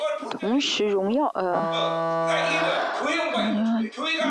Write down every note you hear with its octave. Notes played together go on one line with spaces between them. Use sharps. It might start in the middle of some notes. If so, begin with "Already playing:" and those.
E3